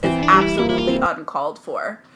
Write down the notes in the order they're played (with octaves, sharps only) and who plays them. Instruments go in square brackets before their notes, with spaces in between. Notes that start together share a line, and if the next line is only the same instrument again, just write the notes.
[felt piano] E3 [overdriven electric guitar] C4
[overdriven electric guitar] D4
[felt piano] G3
[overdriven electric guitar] E4
[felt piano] A#3 [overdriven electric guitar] E4
[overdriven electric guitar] E4
F4
[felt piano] C4